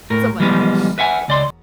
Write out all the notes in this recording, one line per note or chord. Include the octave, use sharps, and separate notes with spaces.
A2 A#4
E3 F3 G3 G#3 B3
B4 E5 F#5 G#5
C#2 D5 C6